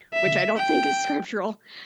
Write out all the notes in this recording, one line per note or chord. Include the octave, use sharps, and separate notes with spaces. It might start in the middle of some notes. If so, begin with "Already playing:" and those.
E5
G5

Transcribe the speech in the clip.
which hmm. I don't think is scriptural.